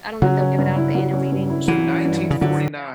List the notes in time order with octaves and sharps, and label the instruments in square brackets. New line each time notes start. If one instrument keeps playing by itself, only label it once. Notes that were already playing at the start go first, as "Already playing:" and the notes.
[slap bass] C#3 [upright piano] F#3
[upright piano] C#4
G2
E4
F#3
C#4
G2
E4
[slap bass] E3 [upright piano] F#3
[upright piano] C#4
G2
E4
[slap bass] C#3
[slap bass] D3 [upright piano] F#3